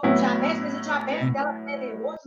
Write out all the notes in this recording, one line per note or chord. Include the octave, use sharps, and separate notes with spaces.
A2 F#3 B3 E4